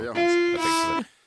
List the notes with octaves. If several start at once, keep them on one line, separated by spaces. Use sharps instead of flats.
F4
E4